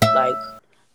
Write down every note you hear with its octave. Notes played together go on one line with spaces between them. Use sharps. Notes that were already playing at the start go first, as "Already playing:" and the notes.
E5